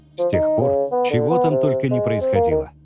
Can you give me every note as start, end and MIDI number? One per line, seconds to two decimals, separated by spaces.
0.19 0.28 53
0.33 0.56 63
0.61 0.84 49
0.92 1.06 59
1.10 1.27 50
1.30 1.50 59
1.50 1.79 48
1.91 2.16 56
2.21 2.33 60
2.35 2.48 58
2.51 2.59 51